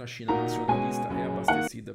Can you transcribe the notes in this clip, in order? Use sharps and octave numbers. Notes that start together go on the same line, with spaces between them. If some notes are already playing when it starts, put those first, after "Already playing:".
A#2 A#3 D#4 F#4 A#4 A#5
B2 G#3 C#4 G#5
F#1 F#2 C#3
D#3 A#3 F#5